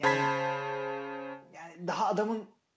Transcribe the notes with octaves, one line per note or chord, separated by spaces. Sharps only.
C#3 C5 A5 B5 G#6 B6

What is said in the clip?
Yani yani daha adamın